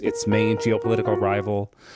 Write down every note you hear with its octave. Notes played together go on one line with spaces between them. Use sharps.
A#4
A#4
A#4
F#4
F4
F#4